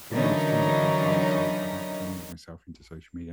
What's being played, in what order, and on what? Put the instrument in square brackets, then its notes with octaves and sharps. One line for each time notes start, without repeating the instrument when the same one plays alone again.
[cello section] D3 E3 F#3 C#4 D#4 A#4